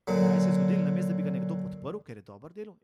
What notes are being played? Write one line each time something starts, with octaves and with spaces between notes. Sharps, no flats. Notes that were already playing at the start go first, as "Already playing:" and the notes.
A#2 D3 F#3